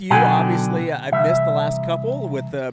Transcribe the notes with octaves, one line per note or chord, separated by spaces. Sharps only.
B1 B2 D3 F#4 G5 G#5
C2 E3 E5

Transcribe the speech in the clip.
you. Obviously, uh, I've missed the last couple with uh,